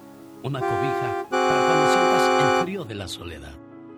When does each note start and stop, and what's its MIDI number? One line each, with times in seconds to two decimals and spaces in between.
0.61 1.21 65
0.61 1.21 67
1.32 2.61 60
1.32 2.61 66
1.32 2.61 68
1.32 2.61 86
1.32 2.61 90